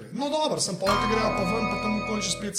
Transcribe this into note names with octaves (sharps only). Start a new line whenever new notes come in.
E1 B3 C6 C#6 D#6 F6 C#7